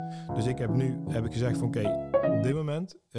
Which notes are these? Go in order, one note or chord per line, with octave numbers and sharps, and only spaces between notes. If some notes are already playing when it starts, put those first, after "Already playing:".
Already playing: E3 F#5
C#2
C#3 E3
D#2
C#3 E3
C#2 E5
C#5
C#3 E3 D#5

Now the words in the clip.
Dus ik heb nu heb ik gezegd van oké, op dit moment,